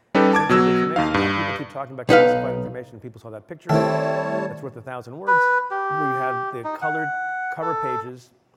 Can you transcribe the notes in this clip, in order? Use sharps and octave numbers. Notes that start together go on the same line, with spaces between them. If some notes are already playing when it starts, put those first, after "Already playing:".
G3 C#4 D#4 G4 A4 B4
A5 D6 G#6
B2 F#3 E6
D#2 D#4 F5
G2
B1 D#4 B4 F5
D#3 G3 A3 C4 E4 A4 C#5 A5
B4
G4
D#4
F#5
A4